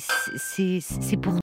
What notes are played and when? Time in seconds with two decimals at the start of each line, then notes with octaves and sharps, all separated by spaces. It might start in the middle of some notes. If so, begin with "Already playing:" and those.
0.09 G6
0.90 C2
1.24 D3 F3